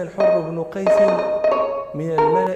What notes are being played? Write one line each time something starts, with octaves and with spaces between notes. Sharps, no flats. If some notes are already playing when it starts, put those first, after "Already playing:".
D#5
D#5
D#5
D#5
D#5
D#5
C#5
A#4